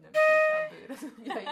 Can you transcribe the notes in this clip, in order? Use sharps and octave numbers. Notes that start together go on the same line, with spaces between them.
D#5